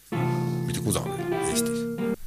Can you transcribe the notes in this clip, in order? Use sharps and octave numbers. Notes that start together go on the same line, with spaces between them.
C3 E3 A3 F4 A4
G4
F4
E4 G4
A#3
G3 A#3